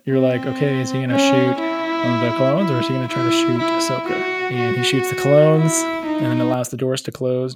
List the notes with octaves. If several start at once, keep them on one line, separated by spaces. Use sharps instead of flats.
C4
C#4
E4
E4
E4
E4
F#4
F#4
E4
D#4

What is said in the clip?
you're like, okay, is he gonna shoot um, the clones or is he gonna try to shoot Ahsoka? And he shoots the clones, and then allows the doors to close.